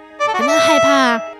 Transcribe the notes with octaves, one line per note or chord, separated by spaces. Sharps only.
D5
A4
F#4
D5
E5